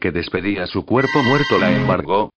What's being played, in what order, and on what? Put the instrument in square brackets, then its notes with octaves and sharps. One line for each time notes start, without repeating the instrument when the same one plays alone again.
[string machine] A#5 C6 G6 [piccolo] B6
[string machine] C3 G#3